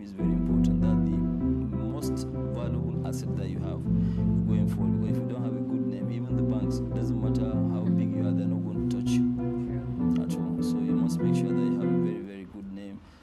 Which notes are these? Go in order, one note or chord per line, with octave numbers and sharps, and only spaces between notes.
G1 G2 F3 B3 E4
G1 G2 F3 B3 E4
G1 G2 F3 B3 E4
G1 G2 F3 B3 E4
D2 C3 G3 C4 E4
D2 C3 G3 C4 E4
D2 C3 G3 C4 E4
D2 C3 G3 C4 E4
E2 C3 E3 G3
E2 C3 E3 G3
E2 C3 E3 G3
E2 C3 E3 G3
B1 A2 F3 A3
B1 A2 F3 A3
B1 A2 F3 A3
B1 A2 F3 A3
B2 G3 C4
B2 G3 C4
B2 G3 C4
B2 G3 C4
B1 B2 G3 C4 E4
B1 B2 G3 C4 E4
B1 B2 G3 C4 E4
B1 B2 G3 C4 E4
A2 F3 C4
A2 F3 C4
A2 F3 C4
A2 F3 C4
C2 B2 B3 F4
C2 B2 B3 F4
C2 B2 B3 F4
C2 B2 B3 F4
F2 E3 B3 D4 A4
F2 E3 B3 D4 A4
F2 E3 B3 D4 A4
F2 E3 B3 D4 A4
C3 F3 B3 F4 B4
C3 F3 B3 F4 B4
C3 F3 B3 F4 B4